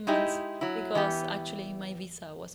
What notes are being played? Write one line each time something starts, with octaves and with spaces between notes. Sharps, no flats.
G#3 D#4 E4 G4
F#3 E4
E3 B3 G4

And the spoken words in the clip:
months because actually my visa was